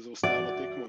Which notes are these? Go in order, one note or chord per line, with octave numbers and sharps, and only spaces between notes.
F#4 D5 E5 F#5